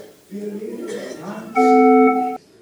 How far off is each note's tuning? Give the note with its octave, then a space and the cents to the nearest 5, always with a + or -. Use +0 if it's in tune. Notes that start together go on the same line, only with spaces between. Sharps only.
C4 -20 A4 +0 F#5 +0